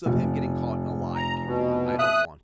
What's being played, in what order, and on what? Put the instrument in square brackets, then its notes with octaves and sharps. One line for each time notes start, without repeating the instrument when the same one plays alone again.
[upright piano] F1
[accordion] A#5
B2
[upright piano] E5 [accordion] D#6 F#6